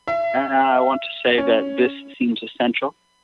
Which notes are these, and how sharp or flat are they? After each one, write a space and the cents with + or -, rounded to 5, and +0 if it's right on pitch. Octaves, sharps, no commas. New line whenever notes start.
E5 +35
C#4 +0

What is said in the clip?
And I want to say that this seems essential